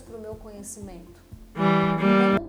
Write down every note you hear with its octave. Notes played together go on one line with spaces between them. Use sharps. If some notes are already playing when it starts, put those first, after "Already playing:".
E3 G3
G3 A#3